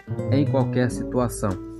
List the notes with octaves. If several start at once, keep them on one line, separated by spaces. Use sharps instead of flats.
A#2
G#2
B2
B2
C#3
C#3